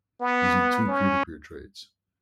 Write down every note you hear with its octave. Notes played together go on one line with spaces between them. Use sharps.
B3
C#4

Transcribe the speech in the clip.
using two peer to peer trades.